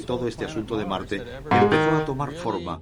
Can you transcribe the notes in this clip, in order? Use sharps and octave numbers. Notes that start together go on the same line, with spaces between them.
G#2
G#3
D#3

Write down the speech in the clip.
todo este asunto de Marte empezó a tomar forma